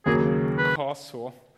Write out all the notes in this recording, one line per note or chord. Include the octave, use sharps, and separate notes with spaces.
D#2 C#3 F#3 A#3 G#4
B4